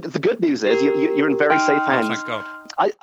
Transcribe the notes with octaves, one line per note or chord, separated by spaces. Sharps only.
G4 A#4
D#4 G5 C6 F6